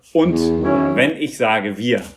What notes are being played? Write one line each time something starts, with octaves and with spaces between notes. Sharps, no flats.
E2
D#3 F#3 C#4 E4